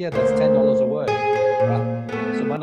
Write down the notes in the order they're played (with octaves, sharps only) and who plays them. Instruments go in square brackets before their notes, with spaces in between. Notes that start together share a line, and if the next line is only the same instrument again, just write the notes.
[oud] D2 A#3 C5
G#4
G#4 C5
A#2
A3 B3